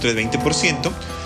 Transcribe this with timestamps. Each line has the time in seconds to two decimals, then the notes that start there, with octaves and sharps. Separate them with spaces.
0.19 D#2 D3 B3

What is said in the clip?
3,20%